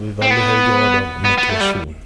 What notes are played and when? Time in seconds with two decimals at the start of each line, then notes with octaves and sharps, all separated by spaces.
0.22 C4
0.31 B3
1.25 B3
1.38 B3
1.50 A3
1.61 G3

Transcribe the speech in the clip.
vi veldig høy grad av motivasjon.